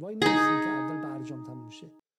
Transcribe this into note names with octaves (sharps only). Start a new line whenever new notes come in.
D#4 G#4